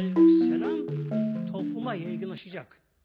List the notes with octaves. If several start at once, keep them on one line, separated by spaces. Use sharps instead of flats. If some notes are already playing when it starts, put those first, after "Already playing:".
Already playing: F#3
E4
B3
G#4
D3
A3
F3
D4
D3
A3